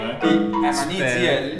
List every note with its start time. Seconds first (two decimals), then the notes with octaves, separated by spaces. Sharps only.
0.21 F#3 G#3 E4 A4 B4 F#5
0.53 E4 A#5 B5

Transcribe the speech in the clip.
Puis à un moment donné, il dit euh,